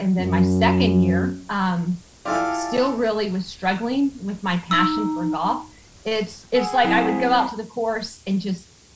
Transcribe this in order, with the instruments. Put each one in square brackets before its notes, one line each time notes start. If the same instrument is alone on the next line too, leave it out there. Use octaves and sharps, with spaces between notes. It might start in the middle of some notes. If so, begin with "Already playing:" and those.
[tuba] F#2
[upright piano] E4 D5 [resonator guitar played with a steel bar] F4 [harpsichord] G4 A4 G#5
[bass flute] D#4 [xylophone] E6
[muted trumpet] G#4 [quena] F#5 [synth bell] E6
[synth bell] F#3 E4 B6 [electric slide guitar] C4